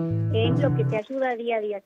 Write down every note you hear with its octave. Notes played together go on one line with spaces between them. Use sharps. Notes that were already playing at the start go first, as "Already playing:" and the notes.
Already playing: E3
A2
G#2
E3
B2 D3
C3